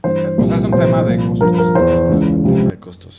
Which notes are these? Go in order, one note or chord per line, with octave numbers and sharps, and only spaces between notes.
G2 E3 C5
C2 A#2 F3
C2 A#2 F3 C5
C2 A#2 F3
G2 F3 A#4
A#4
E2 E3 C5
C#2 C#3 E3
C#2 C3 F3